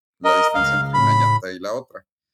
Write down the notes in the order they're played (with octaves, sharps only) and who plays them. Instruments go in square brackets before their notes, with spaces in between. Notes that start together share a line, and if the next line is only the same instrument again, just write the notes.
[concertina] A#4 D#5
[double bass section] C#2 [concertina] F5
[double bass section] A2 [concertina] B5